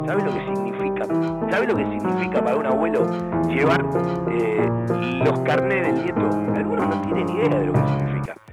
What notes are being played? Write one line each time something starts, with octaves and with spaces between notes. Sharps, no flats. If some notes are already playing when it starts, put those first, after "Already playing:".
Already playing: C3 D#3
G3
G3
G3
E3
A3
G#2
F#3
A3
A3
F3
E2
C#3
F3
F3
A#2
F3
C3
C4
A1
G#2
G#2
G2
F3
D3
C#2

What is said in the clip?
¿Sabe lo que significa? ¿Sabe lo que significa para un abuelo llevar eh, los carnets del nieto? Algunos no tienen idea de lo que significa.